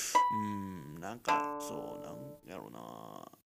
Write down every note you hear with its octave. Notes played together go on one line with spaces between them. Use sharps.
B5
D3